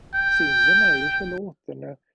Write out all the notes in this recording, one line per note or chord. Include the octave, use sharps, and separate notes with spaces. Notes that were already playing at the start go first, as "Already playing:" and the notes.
G5